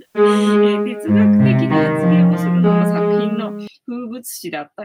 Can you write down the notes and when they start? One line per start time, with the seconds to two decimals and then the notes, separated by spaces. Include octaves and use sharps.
0.16 G#3
0.47 G#3
1.09 G#2
1.39 C3
1.70 D#3
2.01 F3
2.32 F3
2.63 G#3
2.94 G#3